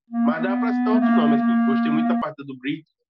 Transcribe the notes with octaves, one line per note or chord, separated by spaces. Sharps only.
A#3
B3
A3
A#3
A#3
A#3
A#3